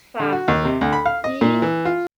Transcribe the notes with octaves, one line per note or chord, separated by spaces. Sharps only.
D3
F#4
D#2
C3
D2
B5
F5
D#5
A#2
E3
F4